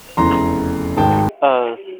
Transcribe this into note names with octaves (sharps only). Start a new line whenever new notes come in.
F1 E2 C#3 E3 A#5 C6
G#1 G#2 D#3 G5 A5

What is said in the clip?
呃，